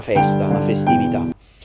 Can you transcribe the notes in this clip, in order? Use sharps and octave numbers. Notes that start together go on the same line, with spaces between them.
G2 D3 G5
G2 D3
E2 B2 G5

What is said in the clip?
festa, una festività,